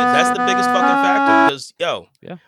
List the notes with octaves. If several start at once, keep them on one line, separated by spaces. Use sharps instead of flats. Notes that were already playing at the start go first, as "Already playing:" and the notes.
Already playing: B3
B3
C#4
E4